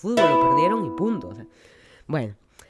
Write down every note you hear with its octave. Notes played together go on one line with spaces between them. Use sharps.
B3 E4